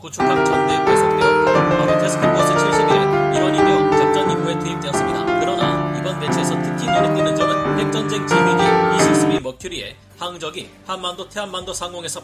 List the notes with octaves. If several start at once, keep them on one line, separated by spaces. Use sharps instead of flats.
C2 C3 D#3 G3 G4
A#4
G4
G4
D#2 D#3 G3 A4
A#4
C5
D#2 D3 F3 D5
C5
D#5
D2 D3 F3 D#5
D5
A#4
A4
D2 D3 G3 G4
F4
D#4
G1 G2 D#3 G3 G4
A4
D#2 D3 F3
A#1 A2 F3 G4
F4
D2 D3 F3 D5
D2 C3 F3
F5
D#2 D#3 G3 D#5
D#5
D5
D#2 D3 G3
A1 G2 F3 A#4
G4
A4
A1 G2 D3 G3 D#4